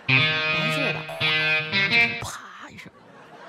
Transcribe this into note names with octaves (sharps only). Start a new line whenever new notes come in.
C3
D#3
D#3
G3
A#3